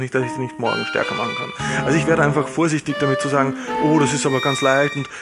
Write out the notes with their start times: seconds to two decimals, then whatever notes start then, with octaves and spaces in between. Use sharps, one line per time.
0.20 D#4 A#5
0.65 G5 F6
1.00 B4 D6
1.60 D2 C3 G#4
2.90 D5
3.31 C4
3.65 B3 A4
4.28 D6 A#6